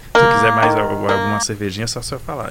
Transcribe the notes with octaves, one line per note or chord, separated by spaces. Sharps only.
A#3
D#3
A#3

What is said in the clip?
Se quiser mais alguma cervejinha, é só você falar.